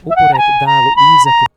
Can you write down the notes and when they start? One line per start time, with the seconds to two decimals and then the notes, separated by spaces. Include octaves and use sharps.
0.09 E5
0.16 F#5
0.33 A#5
0.38 G#5
0.66 A#5
0.96 B5
1.25 A#5